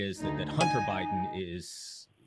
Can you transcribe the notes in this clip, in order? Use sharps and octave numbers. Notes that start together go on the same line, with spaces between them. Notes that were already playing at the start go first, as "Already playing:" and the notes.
D2 D#4
D#4 G#5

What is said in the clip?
is that, that Hunter Biden is